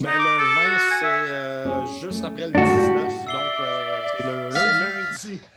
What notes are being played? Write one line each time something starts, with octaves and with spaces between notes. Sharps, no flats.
D#4
D6
A4
F#4
G#5
E5
C#4 G#4
A3
G#2 D3 A3 D4 F#4
A2 G4 F5
D5 E5 E6 C7 G7
F5 F6 A6 B6